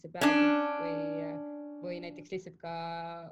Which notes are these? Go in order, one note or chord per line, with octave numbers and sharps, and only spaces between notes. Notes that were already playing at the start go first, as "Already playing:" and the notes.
C#4 D4